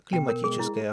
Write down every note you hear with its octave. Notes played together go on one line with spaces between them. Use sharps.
B2 G5
A#4
G#3 G#4
E4